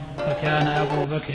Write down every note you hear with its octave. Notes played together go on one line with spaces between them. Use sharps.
F3 D4
G#5
F3 A4
A4 G5
G#3 G4 G#4
F#3 C#5 A5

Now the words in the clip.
فكان أبو بكر